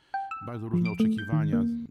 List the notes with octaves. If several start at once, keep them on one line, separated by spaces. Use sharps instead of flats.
G5
E6
F3
D7
A3
G6
D#3
A#3